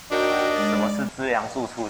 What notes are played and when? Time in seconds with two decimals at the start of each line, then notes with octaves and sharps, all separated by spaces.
0.11 D#2 D4 F#4 A#4 D#5 G5
0.55 G#3 D5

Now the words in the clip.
什么是资粮住处？